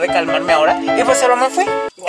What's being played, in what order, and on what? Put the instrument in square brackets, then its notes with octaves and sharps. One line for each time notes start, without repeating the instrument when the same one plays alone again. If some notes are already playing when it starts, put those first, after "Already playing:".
Already playing: [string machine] C#4 E4 A4
[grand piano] E5 G5
C#5 E5
E5 G5
F5 A5
E5 G5
F5
C#5 E5
A4 C#5